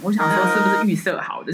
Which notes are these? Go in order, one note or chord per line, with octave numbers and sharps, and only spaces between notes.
D#4 A#4 D#5